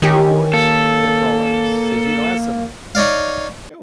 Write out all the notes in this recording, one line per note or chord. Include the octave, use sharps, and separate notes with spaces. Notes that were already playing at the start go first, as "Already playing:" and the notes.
D#3 C#4 G4
A#3 A4
D#4 C#5 D5 F5